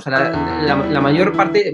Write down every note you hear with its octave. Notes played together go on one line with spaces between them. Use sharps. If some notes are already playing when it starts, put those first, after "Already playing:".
E3 E5 E6
E2
E2
G3
E4
D3
E3
E4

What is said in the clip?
sea, la, mayor parte